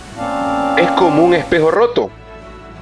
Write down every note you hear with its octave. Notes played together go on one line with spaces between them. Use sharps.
A#3 C4 C#4 D5 F5 A5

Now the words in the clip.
es como un espejo roto.